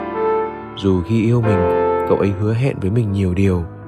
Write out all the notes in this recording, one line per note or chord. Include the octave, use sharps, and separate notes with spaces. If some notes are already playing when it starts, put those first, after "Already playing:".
Already playing: A2 G3 D4 F4
A4
C3 F3 C4 F4 A4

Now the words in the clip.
Dù khi yêu mình, cậu ấy hứa hẹn với mình nhiều điều,